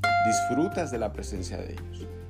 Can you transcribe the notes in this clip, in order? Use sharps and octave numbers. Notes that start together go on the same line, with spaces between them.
F5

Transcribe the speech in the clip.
Disfrutas de la presencia de ellos.